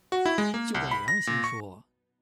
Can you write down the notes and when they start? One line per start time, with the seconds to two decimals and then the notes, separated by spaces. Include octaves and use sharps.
0.12 F#4
0.26 E4
0.38 G#3
0.54 A#3
0.75 C2
0.91 B5
1.08 A#6
1.27 A#2
1.44 C#6